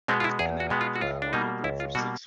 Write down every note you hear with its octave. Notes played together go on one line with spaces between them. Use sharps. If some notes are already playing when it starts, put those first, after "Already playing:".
B2 G#3 B3 C4
F4
E4
E2 G#4
F#4
B2 G#3 B3
F4
F#4
C#2 F4
D4
B2 G3 A#3 D#4
C#2 E4
F4
B2 G3 A#3 F#4